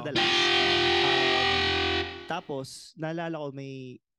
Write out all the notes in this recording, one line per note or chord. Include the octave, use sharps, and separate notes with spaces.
F4 G4